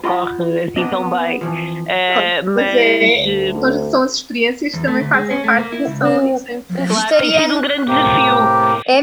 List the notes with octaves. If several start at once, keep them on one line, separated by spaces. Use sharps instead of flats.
F4 D#5 F#5 G5 B5
B3 C4 D4 D#5
F2 E3 F3
E4
D2
E2
A3
D2
G#3
C#4
A3
A#3
E4
C#2
C4
F6
F#6
A2 C3 A#3 G4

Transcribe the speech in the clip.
corre assim tão bem. Eh, Pronto, mas mas é- eh, são, as experiências que também fazem parte e são, o- e são o claro, tem sido vegetariano- um grande desafio. É